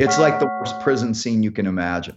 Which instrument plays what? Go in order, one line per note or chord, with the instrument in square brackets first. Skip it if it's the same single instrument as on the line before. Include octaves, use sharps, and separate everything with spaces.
[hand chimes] A3 C#5 F#5 C#6 F6 B6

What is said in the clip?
It's like the worst prison scene you can imagine.